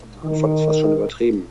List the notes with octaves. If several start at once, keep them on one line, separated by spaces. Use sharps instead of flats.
D#3